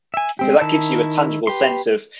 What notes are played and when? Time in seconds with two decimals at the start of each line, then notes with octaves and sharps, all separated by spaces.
0.14 E5 G#5
0.39 G#3 C4 G4
0.61 D#3 E4 A5
1.47 G4 B4 C6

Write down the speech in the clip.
So that gives you a tangible sense of,